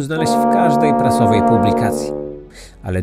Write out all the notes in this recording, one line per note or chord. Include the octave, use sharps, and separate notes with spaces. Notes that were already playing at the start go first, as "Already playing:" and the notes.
D2 A#3